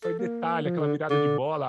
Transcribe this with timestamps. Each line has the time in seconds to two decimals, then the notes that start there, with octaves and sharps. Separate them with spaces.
0.03 A4
0.19 A#3
0.64 F3
0.79 D3
1.10 D3